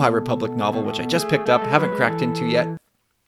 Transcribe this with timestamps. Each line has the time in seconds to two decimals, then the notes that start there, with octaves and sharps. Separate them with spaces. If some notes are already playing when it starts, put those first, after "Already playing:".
Already playing: B2 A4
0.73 B2
0.84 A2 A4
0.99 B2
1.15 A3 G#4
1.46 A3 A4
1.61 G#3
1.77 F#3 B4
1.92 G#3
2.03 D3
2.07 E3 A4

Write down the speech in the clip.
High Republic novel, which I just picked up, haven't cracked into yet,